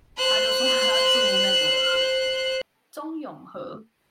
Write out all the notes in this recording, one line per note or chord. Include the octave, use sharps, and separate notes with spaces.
C5 F#6